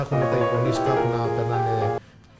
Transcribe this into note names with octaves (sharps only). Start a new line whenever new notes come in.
A#2 D#5
C#5
B4
C#5
B4
E4
G4
G#4
A#2 A#4
G#4
G4
A#2 G#4